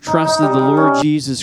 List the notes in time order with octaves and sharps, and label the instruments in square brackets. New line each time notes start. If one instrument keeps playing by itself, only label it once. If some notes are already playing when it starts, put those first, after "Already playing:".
[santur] D#4
D#4
G3
G3
C#4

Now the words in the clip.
trusted the Lord Jesus